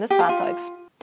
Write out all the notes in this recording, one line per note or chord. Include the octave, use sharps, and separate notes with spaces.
G4
F5
F4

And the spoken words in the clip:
des Fahrzeugs.